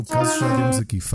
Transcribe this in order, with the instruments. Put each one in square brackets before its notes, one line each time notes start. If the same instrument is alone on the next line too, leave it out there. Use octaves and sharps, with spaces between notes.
[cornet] D#4
[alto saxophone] F4
D#4
[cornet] C4 [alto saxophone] C#4
[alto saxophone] C4